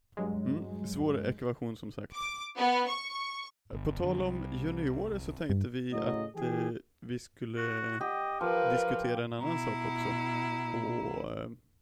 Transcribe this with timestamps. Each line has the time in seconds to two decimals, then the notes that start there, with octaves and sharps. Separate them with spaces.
0.17 G2 F#3 G#3
2.14 D6
2.58 B3
2.87 C#6
3.73 G1
4.00 F2 D3
4.18 C2
5.50 G2
5.92 A2 C#3 F#3 D#5
6.35 E3 E4 G4 G#4
7.58 F#4
8.01 G4 D#5
8.41 F3 A#4 B4 F5
9.40 B2 E4 A#5